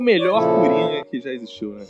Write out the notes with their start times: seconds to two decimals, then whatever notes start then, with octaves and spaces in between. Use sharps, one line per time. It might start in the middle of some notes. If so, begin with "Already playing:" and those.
0.19 C#5 D5
0.33 A#2 C#3 F3 E4 A4